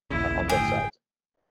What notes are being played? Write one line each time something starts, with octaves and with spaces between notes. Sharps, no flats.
A#1 D#2 C#3 E4
D1 G1 A2 G#4 G5